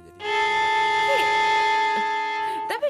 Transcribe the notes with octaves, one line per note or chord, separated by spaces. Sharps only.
G#4 A4